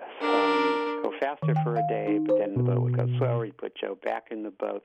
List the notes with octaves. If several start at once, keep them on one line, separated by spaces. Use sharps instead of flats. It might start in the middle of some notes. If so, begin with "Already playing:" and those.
D4 A#4
D#3
G5
F5
D#4
C5
B2